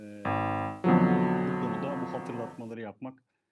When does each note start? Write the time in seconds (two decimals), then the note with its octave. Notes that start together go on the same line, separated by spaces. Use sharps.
0.25 G#1
0.84 F2 B2 D3 F3 F#3